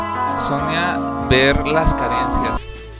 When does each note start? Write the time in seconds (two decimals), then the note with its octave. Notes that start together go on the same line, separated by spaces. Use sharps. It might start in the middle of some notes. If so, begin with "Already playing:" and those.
Already playing: G#3 E4
0.15 B3
0.27 C#3
0.37 A#3
0.61 G#3
0.95 C#3
1.30 G#3
1.64 G#3
1.73 E4
1.82 D#4
1.90 C#4
1.98 A#2 B3
2.09 B3
2.16 C#4
2.32 G#3 B3